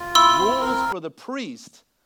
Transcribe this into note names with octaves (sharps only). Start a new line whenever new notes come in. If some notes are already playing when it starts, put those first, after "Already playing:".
Already playing: F4
E4 C6 E6
C4
A#4